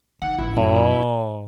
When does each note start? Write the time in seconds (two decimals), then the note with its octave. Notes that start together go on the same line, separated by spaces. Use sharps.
0.22 D#3 F#5
0.39 A1 E4
0.56 F#2